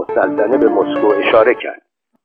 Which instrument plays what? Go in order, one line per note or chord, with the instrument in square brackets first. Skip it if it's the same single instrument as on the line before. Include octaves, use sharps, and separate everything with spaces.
[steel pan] A4
D4
A4
D4
F4
D4
C#5
C#5
C#5
A4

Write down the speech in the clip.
السلطنه به مسکو اشاره کرد.